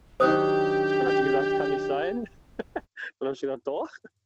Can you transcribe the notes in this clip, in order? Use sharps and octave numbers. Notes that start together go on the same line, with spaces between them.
D#3 F#3 D4 G4 C5 D#6 F#6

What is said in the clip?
Dann hat die gesagt, kann nicht sein. dann habe ich gesagt, doch.